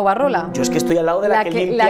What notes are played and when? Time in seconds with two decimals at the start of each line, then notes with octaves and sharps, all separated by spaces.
0.17 F3 F#3
0.48 F3 B3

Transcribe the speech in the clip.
Obarrola. Yo es que estoy al lado de la, la, que, que, limpia...